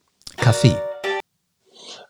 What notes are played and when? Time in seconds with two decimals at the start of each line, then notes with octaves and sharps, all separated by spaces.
0.38 F#4 A#4 D5
1.04 G4 D5 A5